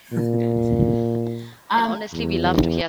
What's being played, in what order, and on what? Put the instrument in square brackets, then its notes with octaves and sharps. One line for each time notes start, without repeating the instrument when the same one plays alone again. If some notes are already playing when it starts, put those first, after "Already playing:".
[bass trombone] A#2
E2